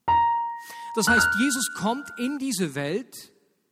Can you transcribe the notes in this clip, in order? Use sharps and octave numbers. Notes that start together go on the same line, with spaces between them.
A#5
F#6
F6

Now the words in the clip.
Das heißt, Jesus kommt in diese Welt,